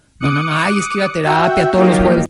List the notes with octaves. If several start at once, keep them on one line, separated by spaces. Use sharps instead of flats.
D6 D#6 F#6 C#7
F#4 E5 F#5 G5
F#3 A#3 D#4 F4 G4